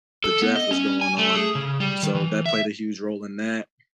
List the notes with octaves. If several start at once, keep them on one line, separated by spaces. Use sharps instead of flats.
A4
B3
D#5
C#4
G#5
A3
G#4
C#3
G3
D#3
E3
E5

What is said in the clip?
the draft was going on. So that played a huge role in that.